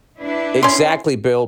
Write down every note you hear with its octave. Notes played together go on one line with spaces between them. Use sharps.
D4 E4 B4
C#4 C6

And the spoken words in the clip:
Exactly, Bill.